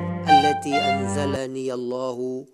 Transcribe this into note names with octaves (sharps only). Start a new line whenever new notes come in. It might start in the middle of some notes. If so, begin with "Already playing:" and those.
Already playing: G2 F3
G5
G2 G3 F5